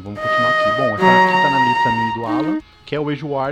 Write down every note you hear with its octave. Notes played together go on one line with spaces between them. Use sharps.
D#5
F#3 A#5
A#5
D#4